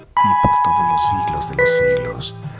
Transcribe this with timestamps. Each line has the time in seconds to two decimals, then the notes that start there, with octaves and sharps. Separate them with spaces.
0.17 G#5 B5
1.59 B4 B6